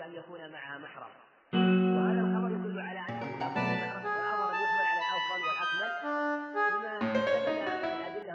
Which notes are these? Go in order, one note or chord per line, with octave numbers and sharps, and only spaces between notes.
F#3 A#3 F#4
A#2
C#3 A#4
C3 F#5 A#5
B2 F#3 A3 B3 B4 D5 A5
G#4
A5
B5
D#6
G6
F5
D4
G#4
A2
C5
C#5
D#4
F#4
E4